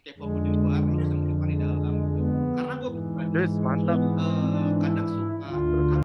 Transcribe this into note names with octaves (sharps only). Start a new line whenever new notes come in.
F2 D3 G#3
F3
G#3
G#3
B3
G#2 E3
G#3
B3
C4
D4
E4
D2 D3 F4